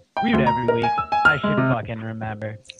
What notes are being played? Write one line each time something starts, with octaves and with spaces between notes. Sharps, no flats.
G5
D2
A#5
A#4
G#5
E6
G#5
F6
G#3
C3